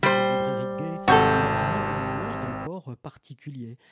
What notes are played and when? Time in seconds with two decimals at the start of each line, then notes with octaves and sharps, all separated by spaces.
0.03 G3 C5
1.08 G#1 C3 F#4 A4 G6